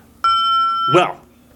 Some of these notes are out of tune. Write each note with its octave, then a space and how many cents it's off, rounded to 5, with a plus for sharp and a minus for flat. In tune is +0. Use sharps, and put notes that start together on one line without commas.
E6 +40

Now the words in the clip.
Well,